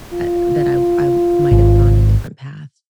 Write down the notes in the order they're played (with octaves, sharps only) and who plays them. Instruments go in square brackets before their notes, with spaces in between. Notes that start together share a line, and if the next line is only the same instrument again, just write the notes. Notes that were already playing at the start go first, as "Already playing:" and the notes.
[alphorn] F4
[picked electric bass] G#1